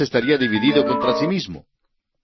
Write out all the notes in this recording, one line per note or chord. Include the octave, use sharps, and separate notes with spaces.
F#6
G#6
A3
C#4 A4 D5
B5 E6
A#4 D#5 A#5 C#6 D6